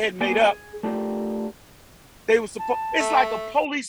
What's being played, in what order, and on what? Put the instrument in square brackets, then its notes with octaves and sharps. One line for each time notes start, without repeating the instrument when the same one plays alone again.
[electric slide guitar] A#3 B3 B4 G#5
G#4
A3 D4 F4 G4 A#4
[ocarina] A5
[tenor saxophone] A3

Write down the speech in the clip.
had made up. They were supposed it's like a police